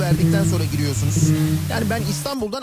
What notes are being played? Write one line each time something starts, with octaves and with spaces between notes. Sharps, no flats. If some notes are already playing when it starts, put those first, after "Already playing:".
Already playing: D3
D#3
G#2 E3
G#2
G#2
G#2
E3
D3 D#3
F#2
D3
D3